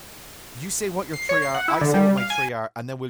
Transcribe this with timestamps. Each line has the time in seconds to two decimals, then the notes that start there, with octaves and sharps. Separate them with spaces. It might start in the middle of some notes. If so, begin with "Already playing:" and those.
1.13 C7
1.29 C#5
1.42 C7
1.54 F#5
1.68 E4
1.81 D3
1.94 G3
2.17 F5
2.30 G#5